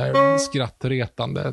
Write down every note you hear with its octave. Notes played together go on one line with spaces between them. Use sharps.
C#4